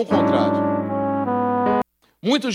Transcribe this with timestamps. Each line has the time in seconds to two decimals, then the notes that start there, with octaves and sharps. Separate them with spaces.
0.11 G#2 F#3 C#4 D4 E4
0.89 C#4
1.26 B3
1.66 G#3